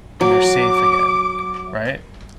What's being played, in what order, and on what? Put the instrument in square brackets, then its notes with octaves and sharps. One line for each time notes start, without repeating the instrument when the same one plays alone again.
[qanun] F#3 [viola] D6